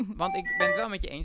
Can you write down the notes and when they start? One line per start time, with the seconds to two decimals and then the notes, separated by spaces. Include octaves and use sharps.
0.21 G5
0.45 B6
0.60 D5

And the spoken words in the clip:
want ik ben het wel met je eens.